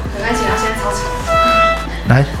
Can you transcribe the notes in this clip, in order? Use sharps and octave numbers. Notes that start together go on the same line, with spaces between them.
A4
B4
E5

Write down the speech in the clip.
很安静，然后现在超吵。来，